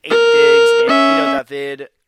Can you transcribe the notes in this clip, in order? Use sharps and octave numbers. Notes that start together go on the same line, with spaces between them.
A#4
C#4 E5